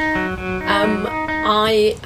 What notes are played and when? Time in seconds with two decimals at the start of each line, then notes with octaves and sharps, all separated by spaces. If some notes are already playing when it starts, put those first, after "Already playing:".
Already playing: D#4
0.15 F#3
0.38 F#3
0.61 D#4
0.83 F#3
1.06 D#4
1.28 D#4